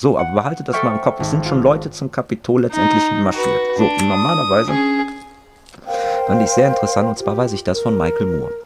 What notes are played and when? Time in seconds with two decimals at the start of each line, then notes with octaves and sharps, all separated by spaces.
0.19 F#5
0.72 A4 C5 E5 G5 C#6 F6
1.20 G#1
1.45 F4
2.72 D#4
3.33 F#4 B4
3.78 D4
4.11 D#6
4.66 C#4 G#4
5.86 A#4 C5 F5 G5
7.17 F4 G4
7.71 A#4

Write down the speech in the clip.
So, aber behalte das mal im Kopf. Es sind schon Leute zum Kapitol letztendlich hinmarschiert. So, und normalerweise fand ich sehr interessant, und zwar weiß ich das von Michael Moore.